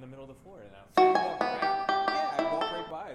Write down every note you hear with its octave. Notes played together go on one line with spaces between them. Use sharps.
F#4
G#5
B3
G4
G4
G4
E4
A4